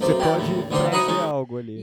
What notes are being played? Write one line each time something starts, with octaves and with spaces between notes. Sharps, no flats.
B1 F#2 C5 D6
G4 D5
D#2 A2
A1 D3 D#3 D4 C5 C6
D#4 E4 F#4 A#5 C#6 D#6
G#3 C#4 D#4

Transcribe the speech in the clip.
Você de nada. pode certo? trazer algo ali.